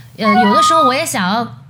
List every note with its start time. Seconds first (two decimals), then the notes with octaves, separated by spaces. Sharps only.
0.24 C#6
0.33 F#5
0.42 B5
0.51 D#6